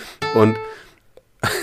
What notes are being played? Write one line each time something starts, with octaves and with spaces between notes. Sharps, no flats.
A4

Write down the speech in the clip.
Und